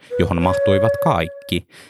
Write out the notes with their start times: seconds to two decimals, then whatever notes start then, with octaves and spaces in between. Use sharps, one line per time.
0.11 B4
0.41 C#5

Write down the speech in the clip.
johon mahtuivat kaikki,